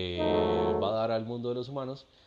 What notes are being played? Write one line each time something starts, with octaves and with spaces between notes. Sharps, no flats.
G#2 D#3 F#3 A3 D#4